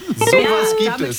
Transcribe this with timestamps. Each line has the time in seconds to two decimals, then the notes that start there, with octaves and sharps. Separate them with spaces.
0.21 A4
0.27 A#4
0.33 C5
0.38 G#4
0.44 A4